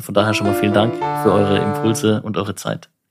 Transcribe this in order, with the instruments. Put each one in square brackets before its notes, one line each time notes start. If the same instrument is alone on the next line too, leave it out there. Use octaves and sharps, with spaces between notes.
[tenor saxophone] E4
[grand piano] D4 F4
[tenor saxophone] E3
[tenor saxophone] D3 [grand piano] A4